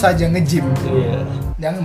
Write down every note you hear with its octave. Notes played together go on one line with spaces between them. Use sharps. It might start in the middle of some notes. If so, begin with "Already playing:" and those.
Already playing: A1 G2
G#1 F#2 C#3 F3